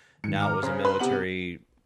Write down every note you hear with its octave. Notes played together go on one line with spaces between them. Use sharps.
G#2 D#3 C#7
A#5 D6 F6
C#3 C5 A#5
B4 B5 C6
C3 B3 F#7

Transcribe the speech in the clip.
now it was a military,